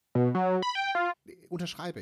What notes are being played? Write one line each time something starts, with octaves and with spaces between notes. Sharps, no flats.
B2
F#3
B5
G5
F4